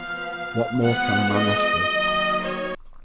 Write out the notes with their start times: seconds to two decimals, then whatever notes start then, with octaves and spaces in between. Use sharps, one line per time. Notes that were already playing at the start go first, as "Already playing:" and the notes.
Already playing: F3 B3 F5
0.82 F3 G#3 B3 F#5
1.35 D#5
1.89 D#3 F#3 A#3
2.42 C#5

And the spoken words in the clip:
What more can a man ask for?